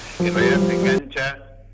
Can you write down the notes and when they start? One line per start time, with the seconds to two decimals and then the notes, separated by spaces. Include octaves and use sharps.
0.20 F3
0.35 F3
0.41 G3
0.54 G3
0.61 F3
0.83 G3